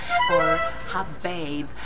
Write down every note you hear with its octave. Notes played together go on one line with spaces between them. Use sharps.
F5
B5
C5
E5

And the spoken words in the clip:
or hot babe